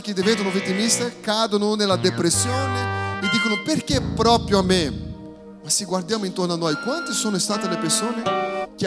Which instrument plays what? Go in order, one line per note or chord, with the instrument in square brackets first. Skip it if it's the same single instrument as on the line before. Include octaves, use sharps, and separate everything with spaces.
[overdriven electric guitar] F#3 B3
[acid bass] A#2
[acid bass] G2 [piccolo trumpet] G4
[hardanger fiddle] C6 [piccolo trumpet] F6
[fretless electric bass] A#1 E2 A2 C#3
[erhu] F6
[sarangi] A3 [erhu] E5
[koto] G3 [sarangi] F#4 [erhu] D6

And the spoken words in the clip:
che diventano vittimiste cadono nella depressione e dicono perché proprio a me? Ma se guardiamo intorno a noi, quante sono state le persone che